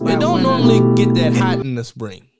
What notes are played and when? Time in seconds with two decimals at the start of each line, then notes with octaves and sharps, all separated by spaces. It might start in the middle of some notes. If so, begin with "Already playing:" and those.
Already playing: B2 A3 E4 G4
0.58 B2 A3 E4 G4
1.47 G4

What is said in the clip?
it don't winter. normally get that hot in the spring.